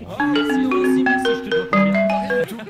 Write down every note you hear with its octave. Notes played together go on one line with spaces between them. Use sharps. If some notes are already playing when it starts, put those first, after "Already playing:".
D4
A4
C4
F#4
C4
B3
A#4
A#4
G3
E5
G#5
B4